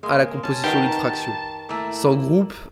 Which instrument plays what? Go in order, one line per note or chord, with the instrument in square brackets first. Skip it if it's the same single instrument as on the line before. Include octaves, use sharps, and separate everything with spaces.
[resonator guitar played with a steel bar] G#3 [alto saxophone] A#3
[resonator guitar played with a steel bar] C#4 [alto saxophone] A5
[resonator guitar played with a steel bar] D#3 A#4 [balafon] D#4 B4 F#5 [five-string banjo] G4
[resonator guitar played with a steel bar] A3 A#3 [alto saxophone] E4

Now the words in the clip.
à la composition d'une fraction. Sans groupe,